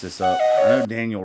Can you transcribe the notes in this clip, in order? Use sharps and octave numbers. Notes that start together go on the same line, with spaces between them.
F#5
D#5
C#5